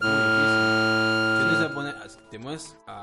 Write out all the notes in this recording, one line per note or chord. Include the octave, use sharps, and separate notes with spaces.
A2 F6